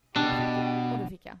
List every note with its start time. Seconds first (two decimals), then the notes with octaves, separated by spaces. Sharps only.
0.16 B2 D4 G4